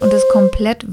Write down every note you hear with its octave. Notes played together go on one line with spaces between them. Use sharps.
C5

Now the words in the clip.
und es komplett